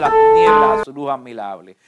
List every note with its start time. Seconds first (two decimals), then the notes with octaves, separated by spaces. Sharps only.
0.05 A4
0.46 G#3